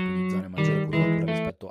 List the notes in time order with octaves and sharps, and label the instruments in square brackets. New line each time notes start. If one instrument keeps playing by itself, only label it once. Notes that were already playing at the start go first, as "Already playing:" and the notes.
Already playing: [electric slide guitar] F#3
[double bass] D#3 [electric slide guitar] G3
[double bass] E3 [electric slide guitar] G#3
[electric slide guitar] A3